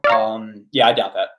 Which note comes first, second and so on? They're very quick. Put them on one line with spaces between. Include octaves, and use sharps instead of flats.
D5 F5 A#5 C#5